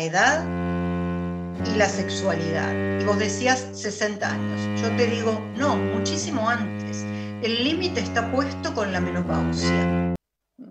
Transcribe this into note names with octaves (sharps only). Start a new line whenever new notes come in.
F2
F#2
G2
G#2
G2
G#2
F#2
F2
E2
F2